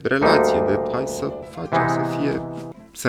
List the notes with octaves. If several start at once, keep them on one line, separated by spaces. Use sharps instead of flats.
D2 D3 G3 A#3 D#4
C3 E3 G#3 B3 D#4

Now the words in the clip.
relație, de hai să facem să fie să